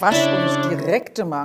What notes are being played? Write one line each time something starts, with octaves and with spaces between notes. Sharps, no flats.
C#3 D4 E4 C#5 E5